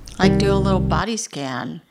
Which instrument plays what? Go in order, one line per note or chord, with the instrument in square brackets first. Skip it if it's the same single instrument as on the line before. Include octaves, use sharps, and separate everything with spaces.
[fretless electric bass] C2 D#3 G3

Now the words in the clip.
like do a little body scan.